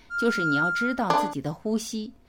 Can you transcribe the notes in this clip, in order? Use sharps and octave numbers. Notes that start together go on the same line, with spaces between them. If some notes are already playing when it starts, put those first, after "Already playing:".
F6
D4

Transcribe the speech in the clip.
就是你要知道自己的呼吸。